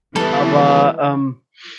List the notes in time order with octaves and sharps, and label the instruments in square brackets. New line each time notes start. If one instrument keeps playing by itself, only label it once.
[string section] E3 [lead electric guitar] G3 B3 [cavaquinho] A4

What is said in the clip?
Aber ähm,